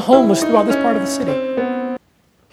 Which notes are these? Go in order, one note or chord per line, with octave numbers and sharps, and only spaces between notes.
E4
D#4
C#4
C4
B3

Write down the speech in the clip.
homeless throughout this part of the city. You